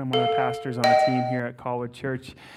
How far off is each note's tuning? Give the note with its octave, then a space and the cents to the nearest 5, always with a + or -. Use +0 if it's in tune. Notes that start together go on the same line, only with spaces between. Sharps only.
A4 +0 F5 +0
D#5 +0 G5 -45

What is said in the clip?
I'm one of the pastors on the team here at Colwood Church.